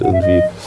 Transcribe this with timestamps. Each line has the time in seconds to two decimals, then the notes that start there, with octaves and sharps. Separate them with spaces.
0.03 F#5
0.12 E5
0.22 D#5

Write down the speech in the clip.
irgendwie